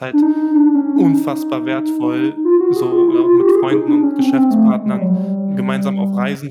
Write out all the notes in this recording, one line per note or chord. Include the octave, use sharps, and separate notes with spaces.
D4
D#4
D4
C#4
D#4
F4
F#4
G#4
F4
E4
F4
G4
G#4
D#4
D4
C#4
C4
C4
A3
G#3
G#3
G3
F#3
G3